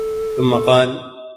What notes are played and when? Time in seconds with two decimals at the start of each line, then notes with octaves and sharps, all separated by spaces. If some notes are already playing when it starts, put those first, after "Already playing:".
Already playing: A4
0.50 A4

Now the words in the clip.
ثم قال